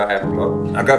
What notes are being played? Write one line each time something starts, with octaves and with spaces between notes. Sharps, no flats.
G2 D3 E3 G#3